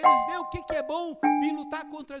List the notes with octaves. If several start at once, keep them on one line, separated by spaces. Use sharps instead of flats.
D#5 F#5 G5 C6
D#5
D4 G5 G#5